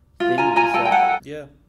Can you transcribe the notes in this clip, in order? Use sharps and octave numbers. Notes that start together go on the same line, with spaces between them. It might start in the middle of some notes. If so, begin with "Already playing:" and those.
F4
F4 G#5 A#5
F4 G#5 A#5
A4 G5 A5
G5
A4 F#5 G#5